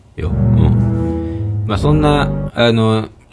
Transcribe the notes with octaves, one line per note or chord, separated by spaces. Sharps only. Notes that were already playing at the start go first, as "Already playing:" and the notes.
C#2 F#2 A#2 F#3 G3 A3
E2 E3
G#2
G1 D2 D#3 G3 C#4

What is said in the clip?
よ。うん。まあ、そんな、あの、